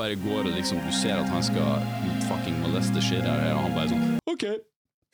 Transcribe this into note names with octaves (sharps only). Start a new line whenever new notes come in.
C3 G3 C4 G5 A#5
F5 G#5
A#2 G#3 C4
E5 G5
A#2 G3 C4 F5 G#5
E3 G3 A#3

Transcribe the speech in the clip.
bare går og liksom Du ser at han skal fucking moleste shit her, og han bare sånn OK.